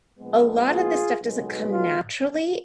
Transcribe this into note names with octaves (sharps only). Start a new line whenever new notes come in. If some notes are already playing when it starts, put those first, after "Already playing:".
A#1 A#2 G#3 B3
F4 G#4
B1 B2 G#3 B3
F4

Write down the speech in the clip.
a lot of this stuff doesn't come naturally.